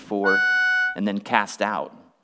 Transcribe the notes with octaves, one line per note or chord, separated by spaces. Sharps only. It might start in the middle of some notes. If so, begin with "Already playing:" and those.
F#5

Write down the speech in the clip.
for and then cast out